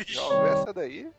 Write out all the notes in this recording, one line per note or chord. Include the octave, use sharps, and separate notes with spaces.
C3 D#3 G3 C#5